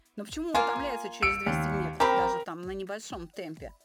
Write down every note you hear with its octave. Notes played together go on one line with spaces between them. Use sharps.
A#3 F4 G#5
E6 C#7 D7
D#2
C4 G4 A#4 A#5 B5